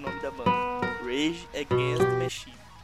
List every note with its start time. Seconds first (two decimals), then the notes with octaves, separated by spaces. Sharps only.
0.07 A#4
0.46 B3
0.82 A#4
1.71 B2
2.00 G4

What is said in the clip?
nome da banda. Rage Against the Machine.